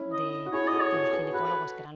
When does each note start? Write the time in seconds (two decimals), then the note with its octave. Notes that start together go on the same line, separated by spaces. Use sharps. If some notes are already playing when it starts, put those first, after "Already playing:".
Already playing: C#4 E4
0.13 D#5
0.46 F#4
0.53 E4 G#4 C#5
0.67 D#5
0.73 F#4 A4
0.80 C#5
0.93 F#4 A4
1.13 G#4 B4
1.33 F#4 A4 B4